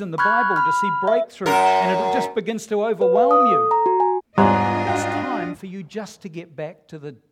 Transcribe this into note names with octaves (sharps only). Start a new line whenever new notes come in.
B5 C#6 F6 F#6 G#6
B5 F6
E5
F#2 A#4
B4
F5
D#6
A4
A#5
F#4
G#5
E2 G#2 G3 D4 F4 C#5 D#5 F#6
F#4 F5 G5